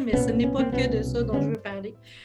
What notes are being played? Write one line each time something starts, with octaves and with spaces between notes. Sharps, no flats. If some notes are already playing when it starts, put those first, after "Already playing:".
C2 A#2 B3 C#4
B3 C#4
A#3 C4
C2 B2 B3 C#4
D3 B3 C#4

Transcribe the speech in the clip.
Mais ce n'est pas que de ça dont je veux parler.